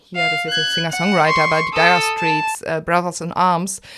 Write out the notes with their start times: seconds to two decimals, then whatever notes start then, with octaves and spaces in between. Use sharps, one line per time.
0.16 F5
0.49 F#6 G#6
0.90 F#5
1.27 C6 C#6
1.74 A4 D#6
2.18 A5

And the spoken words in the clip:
Hier, das ist jetzt nicht Singer-Songwriter, aber die Dire Streets, äh, Brothers in Arms,